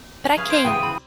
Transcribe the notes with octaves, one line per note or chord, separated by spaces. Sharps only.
C#4 G#4 B4 F5
C5 D7
C#3 E3 B3 G5 D#6
C4 B5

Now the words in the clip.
Para quem?